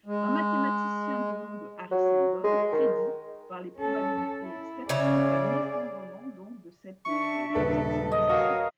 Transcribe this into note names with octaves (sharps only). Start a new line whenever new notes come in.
G#3
F#3
G#3
D#3
C#4 A4
E4
C#3 C#4 G#4 D5 E5
D4 E5 C#6
D#1 C#3 A4 B4
D#5
F#4 A#4 C#5 F5 G#5